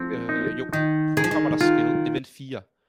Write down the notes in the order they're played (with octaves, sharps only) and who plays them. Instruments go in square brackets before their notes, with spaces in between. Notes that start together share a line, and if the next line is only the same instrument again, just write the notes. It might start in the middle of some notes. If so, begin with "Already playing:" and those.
Already playing: [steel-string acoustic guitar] F3 [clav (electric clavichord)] C4
[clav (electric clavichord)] D#4
[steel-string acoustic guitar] D#3 [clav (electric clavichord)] D#4
[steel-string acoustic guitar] D#3 [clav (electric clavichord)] G#4
[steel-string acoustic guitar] F3
D#3
[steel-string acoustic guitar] D#3 [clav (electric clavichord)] F4